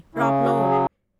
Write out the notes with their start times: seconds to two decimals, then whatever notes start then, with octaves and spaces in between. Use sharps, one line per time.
0.15 C#3 E4
0.43 F#4
0.56 F#3
0.69 G#4